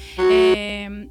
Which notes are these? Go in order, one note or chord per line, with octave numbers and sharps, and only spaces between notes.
F#3